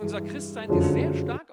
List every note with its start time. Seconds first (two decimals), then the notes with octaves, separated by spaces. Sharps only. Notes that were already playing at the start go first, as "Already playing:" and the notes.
Already playing: G2 E3 G#3
0.68 F#2 D3 F3 G#3